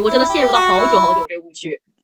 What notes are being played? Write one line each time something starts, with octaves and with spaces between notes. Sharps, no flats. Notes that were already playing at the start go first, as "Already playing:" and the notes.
E4
G4
F#4
F#4
E4